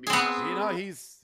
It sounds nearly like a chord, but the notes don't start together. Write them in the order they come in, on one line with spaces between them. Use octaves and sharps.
G#4 C4 B3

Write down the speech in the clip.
be possible. You know, he's.